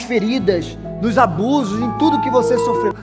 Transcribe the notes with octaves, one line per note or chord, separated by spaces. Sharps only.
D6
G#5
A5
F6
E4
A#4
B5
F4